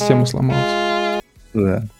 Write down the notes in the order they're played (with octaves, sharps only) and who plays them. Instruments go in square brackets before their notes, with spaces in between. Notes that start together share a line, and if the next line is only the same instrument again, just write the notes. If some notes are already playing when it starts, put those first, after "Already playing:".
Already playing: [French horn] G#3
[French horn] G#3 [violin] F4